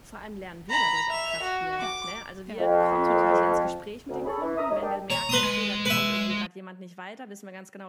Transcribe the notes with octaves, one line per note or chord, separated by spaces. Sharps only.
A#5 B5
E5 F7
F#4
D6
F2
D2
G#4 A4 C#5 B5
E3 E4
E5 A#5 D#6
D#2 C#5 D#5
D4 G4 A4 A#4 G5
C#5 A#5
B4 C6 D#6
G#3
B4 E5